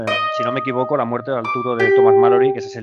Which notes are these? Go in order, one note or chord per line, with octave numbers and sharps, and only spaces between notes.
D#5
D6
G4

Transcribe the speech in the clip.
Eh, si no me equivoco, La muerte de Arturo de Thomas Mallory, que es ese